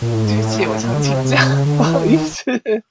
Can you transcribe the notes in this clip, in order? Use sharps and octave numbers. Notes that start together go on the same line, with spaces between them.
A#2
A2
G#2
A2
A#2
D3
C#3
C3
C3
C3
C#3
D3
E3
D#3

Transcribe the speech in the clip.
对不起，我常请假，不好意思。